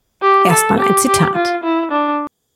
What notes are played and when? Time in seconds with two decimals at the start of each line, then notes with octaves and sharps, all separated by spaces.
0.22 G4
0.50 A4
0.79 G4
1.07 G4
1.35 F4
1.63 E4
1.91 D4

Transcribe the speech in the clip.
Erstmal ein Zitat.